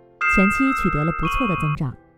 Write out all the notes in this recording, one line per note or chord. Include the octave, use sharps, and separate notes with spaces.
D#6 F6 G6 C7 E7
E6
C#6 D#7 F#7